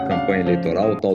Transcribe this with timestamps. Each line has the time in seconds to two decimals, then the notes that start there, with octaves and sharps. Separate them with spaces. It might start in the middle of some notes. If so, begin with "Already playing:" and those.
Already playing: C#3 A3 F#5
0.11 D4 F5
0.46 F3
0.82 G#3